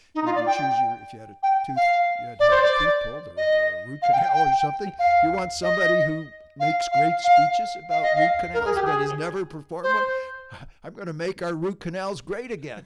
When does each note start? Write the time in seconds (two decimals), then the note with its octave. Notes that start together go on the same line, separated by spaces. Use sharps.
0.14 D#4
0.25 F4
0.35 D5
0.46 G5
1.42 G5
1.76 F5
2.39 D5
2.50 C5
2.61 D5
3.37 D#5
4.02 F5
4.12 G5
4.23 G5
4.33 G5
4.99 F5
5.62 D#5
6.60 F5
6.91 F5
7.24 F5
7.89 F5
8.02 D#5
8.15 F5
8.53 A#4
8.64 G#4
8.74 G4
8.85 G#4
9.83 C5